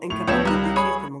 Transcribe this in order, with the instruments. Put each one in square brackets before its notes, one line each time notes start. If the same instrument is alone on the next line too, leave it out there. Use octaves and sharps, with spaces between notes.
[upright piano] A2 C#6 F7
[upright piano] C#2 D4 E7 [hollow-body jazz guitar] F3 B3 [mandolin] A4 C#5 G5
[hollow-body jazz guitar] G3 [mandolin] A#4 F#6
[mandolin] G#4 C#5 B5